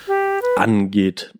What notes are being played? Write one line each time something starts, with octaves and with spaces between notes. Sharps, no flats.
G4
B4